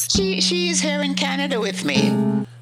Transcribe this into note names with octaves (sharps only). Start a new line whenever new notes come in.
F#3
C3 G#3 A3